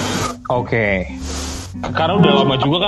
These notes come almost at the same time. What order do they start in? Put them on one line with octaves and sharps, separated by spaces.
F#3 G#3 F4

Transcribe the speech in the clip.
Oke. Karena udah lama juga